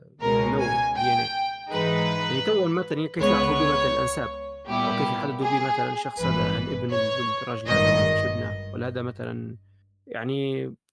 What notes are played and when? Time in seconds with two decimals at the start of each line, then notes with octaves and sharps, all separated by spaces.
0.21 C#2 B2 G#3 C#4 A#4
0.59 G#5
0.96 G5
1.70 G#2 E3 G#3 D#4 B4
3.19 C#2 C#3 G#3 B3 C#5
4.68 A#2 G3 B3 E4 G4
5.42 G#4
6.17 G#1 G2 E3 B4
6.92 C#5
7.67 G#1 G2 D#3 D#5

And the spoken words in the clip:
النووي DNA يعني تو مثلا كيف يعرفوا به مثلا الأنساب؟ أو كيف يحددوا به مثلا الشخص هذا هل ابن الراجل هذا ولا مش ابنه؟ ولا هذا مثلا يعني